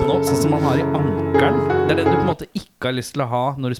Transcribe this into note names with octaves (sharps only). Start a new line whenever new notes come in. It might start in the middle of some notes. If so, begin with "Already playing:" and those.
Already playing: C#3 A4
F#2
F#2
E3
C#3
F#2
F#2
E3
C#3 G#4
F#2
F#2 F#4
E3
C#3 G#4